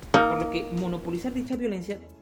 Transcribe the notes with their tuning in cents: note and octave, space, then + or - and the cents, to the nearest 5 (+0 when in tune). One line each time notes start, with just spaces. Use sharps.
A#3 +0 D#4 +20 A#4 -35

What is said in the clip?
por lo que monopolizar dicha violencia